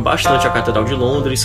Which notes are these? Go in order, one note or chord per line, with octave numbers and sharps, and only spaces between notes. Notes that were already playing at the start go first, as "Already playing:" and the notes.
F3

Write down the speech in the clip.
bastante a Catedral de Londres,